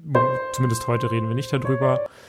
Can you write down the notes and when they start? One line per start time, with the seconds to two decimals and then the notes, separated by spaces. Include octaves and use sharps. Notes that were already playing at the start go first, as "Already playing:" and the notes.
0.15 C5
1.65 C#5
1.82 D5